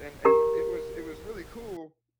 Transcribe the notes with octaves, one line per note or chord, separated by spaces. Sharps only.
G4 A#4 A#5